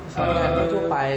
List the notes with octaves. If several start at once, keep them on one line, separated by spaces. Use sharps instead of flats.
D2 B2 D#3 C4 F5 D#6